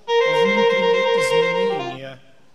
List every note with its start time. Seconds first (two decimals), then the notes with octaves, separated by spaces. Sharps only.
0.09 A#4
0.20 C5
0.33 A#4
0.44 C5
0.57 A#4
0.69 C5
0.82 A#4
0.93 C5
1.05 A#4
1.17 C5
1.30 A#4
1.41 C5
1.54 A#4
1.70 G4
1.79 F4